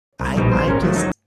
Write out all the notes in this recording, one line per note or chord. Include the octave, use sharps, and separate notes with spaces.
C2
A#1 B2 G3 D#4
C5
G#1 C#4 A#4
F3 F#3 A3
F#3 D#4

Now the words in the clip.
I, I'm just